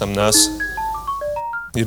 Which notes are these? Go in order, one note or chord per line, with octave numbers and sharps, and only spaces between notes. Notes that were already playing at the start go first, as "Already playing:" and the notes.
G#4
D#4
G#6
A5
D6
C#6
D5
A#5
F6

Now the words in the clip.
tam nes. Ir